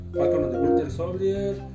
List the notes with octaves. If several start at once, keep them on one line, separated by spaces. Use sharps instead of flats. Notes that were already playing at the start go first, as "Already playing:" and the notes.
F4 C5 D#5
C#4 F4 A#4 F5